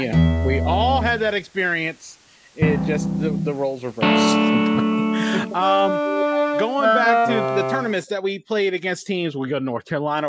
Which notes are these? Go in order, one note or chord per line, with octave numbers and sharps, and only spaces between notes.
E2 E5
E3 F#3 G3 C4
F#3 A3 D4
D4
A3
A#3
C3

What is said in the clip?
yeah. we all had that experience. It just the, the roles reverse sometimes. um, going back to the tournaments that we played against teams, we go to North Carolina